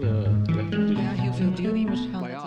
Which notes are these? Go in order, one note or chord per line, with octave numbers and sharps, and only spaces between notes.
G#2
G#2
E3
G#3
B2
B2
F#3
A3
B2